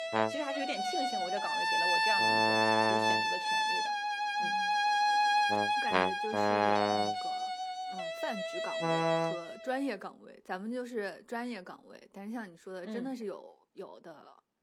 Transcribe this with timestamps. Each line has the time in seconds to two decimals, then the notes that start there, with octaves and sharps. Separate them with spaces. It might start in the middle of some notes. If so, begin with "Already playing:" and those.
Already playing: E5
0.13 A2
0.54 F#5
1.37 A5
2.20 A2
3.02 A5
3.44 A5
3.85 G#5
5.50 G#2
5.92 F#2
6.33 G#2 G#5
6.75 F#5
7.17 F#5
7.99 E5
8.81 E3